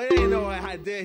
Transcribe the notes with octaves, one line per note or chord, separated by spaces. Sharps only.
F4
C2 G4